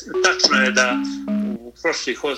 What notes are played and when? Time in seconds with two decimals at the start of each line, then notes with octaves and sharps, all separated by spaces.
0.14 F#4
0.52 G#3
0.91 C#4
1.28 G#3